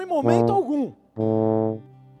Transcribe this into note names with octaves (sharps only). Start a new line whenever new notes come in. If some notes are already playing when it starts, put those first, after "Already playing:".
A#2
A2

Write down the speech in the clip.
em momento algum.